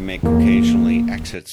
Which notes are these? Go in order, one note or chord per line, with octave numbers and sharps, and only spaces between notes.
E2 A#3